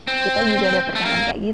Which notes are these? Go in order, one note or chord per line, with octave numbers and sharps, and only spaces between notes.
C4
A3
A#3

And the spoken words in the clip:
kita juga ada pertanyaan kayak